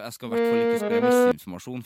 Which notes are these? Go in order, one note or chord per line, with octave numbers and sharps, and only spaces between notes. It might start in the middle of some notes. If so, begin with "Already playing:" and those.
A#3
G#3
A#3
B3